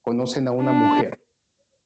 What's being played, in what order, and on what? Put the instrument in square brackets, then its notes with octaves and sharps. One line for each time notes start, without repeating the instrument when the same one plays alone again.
[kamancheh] D4